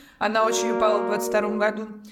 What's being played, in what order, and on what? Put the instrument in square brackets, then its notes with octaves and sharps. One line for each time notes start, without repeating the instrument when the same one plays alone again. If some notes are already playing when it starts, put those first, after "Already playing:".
[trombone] A#3 [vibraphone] F#4 D5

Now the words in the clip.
Она очень упала в 2022 году.